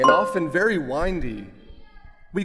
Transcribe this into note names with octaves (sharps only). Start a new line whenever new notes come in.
C5 C6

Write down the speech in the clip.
and often very windy. We